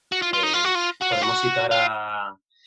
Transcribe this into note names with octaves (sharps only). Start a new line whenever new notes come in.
F#4
F4
F4
D#4
F4
F#4
F4
F#4
F4
F#4
F4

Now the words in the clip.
eh, podemos citar a,